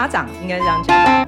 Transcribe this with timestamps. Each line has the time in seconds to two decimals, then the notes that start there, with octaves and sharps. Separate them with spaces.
0.60 C6
0.89 F4 A5
1.06 C4